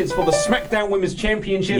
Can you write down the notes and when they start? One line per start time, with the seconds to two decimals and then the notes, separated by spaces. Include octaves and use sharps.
0.10 B4
0.21 G5
0.33 D5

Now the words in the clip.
It's for the SmackDown Women's Championship.